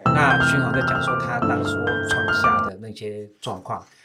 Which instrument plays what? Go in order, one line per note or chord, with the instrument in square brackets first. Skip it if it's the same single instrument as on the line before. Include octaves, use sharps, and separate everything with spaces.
[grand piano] F2 C3 E3 E6
G6
F6
G6
F6
E6
F6
D6
G2 D3 F3 A3 E4 E6
F6
G6
G6
F6
D6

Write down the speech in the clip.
那勋豪在讲说他当初创下的那些状况，